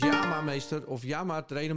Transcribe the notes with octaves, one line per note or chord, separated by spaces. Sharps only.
D4
A#4
F4